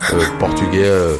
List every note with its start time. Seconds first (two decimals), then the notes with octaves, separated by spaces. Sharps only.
0.12 C#3 D4
0.29 D#2
0.44 A#3 D#4
0.61 F3